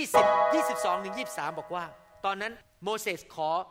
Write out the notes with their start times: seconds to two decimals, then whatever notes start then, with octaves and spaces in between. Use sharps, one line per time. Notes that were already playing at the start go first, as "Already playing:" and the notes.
0.14 B4 D#5 E5 G#5 B5 C#6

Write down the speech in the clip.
20 22ถึง23 บอกว่า ตอนนั้นโมเสสขอ